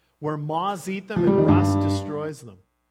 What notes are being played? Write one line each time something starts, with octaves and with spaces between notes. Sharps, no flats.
F3
G3
D#3
G2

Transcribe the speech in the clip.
where moths eat them and rust destroys them,